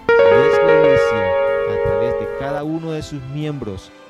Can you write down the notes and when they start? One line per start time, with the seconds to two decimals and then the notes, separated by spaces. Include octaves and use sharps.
0.09 A#4
0.19 C#5
0.26 A#4
0.32 G#4
0.43 G#4
0.53 G#4
0.68 A#4
0.84 C#5